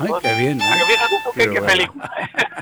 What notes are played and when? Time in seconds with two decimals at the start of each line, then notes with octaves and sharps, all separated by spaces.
0.24 G5
0.60 A5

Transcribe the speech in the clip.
Ay, qué bien, ¿no? qué, qué, película.